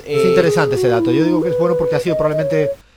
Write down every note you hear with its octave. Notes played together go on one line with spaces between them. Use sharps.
A4
G#4
F#4
E4
D#4
B4
D#5
D#5
C#5